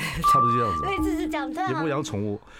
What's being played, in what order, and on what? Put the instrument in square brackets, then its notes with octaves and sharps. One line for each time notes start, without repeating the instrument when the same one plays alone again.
[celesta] D6
D#4